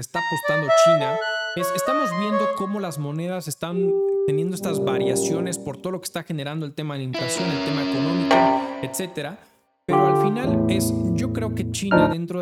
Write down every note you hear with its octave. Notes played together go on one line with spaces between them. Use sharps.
A#5
D5
E5
A4
F#6
C#5
D#5
C6
C#5
G4
F#2 A#2 G3
E4 B4
C#4 A#4
C3 G3
D3 F4 G4
E2 A2
G#1 D2 F3 D4 D#4 F6